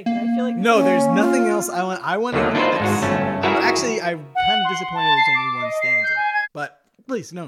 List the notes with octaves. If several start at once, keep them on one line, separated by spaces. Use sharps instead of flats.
A#3
C#4
F4
D#2 D3 D#3 F#3 A3 A#3
D4 D#4 F4 B4 C5
G#2 G#3 F#4
G1 A3 C#4 A5
E4 F#4 G#4 A#4 B4 E5
F#5
C6
A5
C7
D6
D#5
C7
G6
G#5
G#6